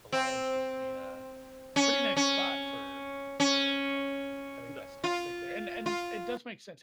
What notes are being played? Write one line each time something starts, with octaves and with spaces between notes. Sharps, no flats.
C4
C#4
C#4
C#4
F4
F4